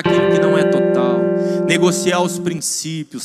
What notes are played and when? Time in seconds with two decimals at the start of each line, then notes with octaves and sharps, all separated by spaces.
0.06 F3 G3